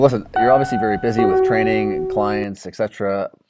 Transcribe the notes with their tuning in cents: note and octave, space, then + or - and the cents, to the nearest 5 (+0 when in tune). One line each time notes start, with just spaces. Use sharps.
F#5 +20
F#4 +30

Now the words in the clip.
Listen, you're obviously very busy with training and clients, etc.